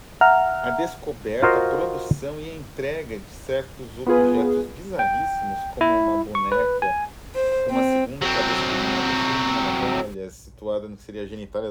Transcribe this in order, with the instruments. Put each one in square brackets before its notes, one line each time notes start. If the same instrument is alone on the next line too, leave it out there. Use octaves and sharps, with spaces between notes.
[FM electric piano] E5 F#5 A#5 F6
[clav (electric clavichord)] F4 F#4 A#4 C5 D#5 F5
[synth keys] B3 F4 G#4 B4
[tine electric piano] G5
E4
C#6
B4
G#5
[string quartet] C5
C4
[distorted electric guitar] F#3 C4